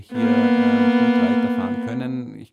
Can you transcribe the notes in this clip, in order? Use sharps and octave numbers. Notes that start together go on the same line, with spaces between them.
A#3 B3